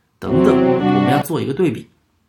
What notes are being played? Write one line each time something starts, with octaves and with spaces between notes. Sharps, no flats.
E2 C3 F#3 C4
C3 G3 D4 F#4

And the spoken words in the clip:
等等，我们要做一个对比，